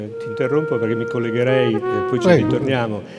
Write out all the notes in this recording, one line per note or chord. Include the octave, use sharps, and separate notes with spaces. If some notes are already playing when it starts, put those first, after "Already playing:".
A#4
G#4
G#4
F#4
F#4
F4
D#4